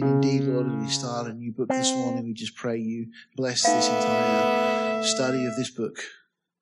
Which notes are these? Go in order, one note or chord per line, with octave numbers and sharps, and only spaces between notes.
C#3
C4
A3 B3 D#4 E5 F5